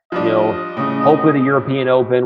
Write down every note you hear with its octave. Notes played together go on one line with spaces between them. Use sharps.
F3 G3 D4 D#5
A2 C#3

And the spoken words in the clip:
you know, hopefully the European Open.